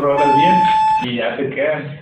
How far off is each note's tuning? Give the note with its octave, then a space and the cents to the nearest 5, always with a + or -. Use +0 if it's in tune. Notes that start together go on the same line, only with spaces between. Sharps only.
A5 -20